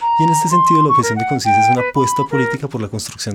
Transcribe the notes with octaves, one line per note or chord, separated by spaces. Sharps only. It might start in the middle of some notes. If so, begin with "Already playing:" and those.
A#5
C6
C#6
A#4
F#5
G5
B4
B5
A#4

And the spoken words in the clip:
Y en este sentido la objeción de conciencia es una apuesta política por la construcción